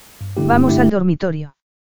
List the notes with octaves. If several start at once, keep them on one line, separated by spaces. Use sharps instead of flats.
G2
D3 A3 E4 G4
G2
D3 A3 E4 G4